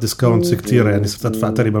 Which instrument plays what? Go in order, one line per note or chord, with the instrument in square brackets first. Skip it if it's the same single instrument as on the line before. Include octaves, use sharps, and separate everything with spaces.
[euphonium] F3
G#2
A2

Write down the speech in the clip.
discounts كثيره يعني صرت أدفع تقريبا